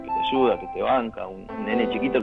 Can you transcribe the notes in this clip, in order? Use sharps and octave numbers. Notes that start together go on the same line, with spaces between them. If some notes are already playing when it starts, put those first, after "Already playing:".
Already playing: C4 E4
A5
G5
A3 C4
G3 B3
G3 B3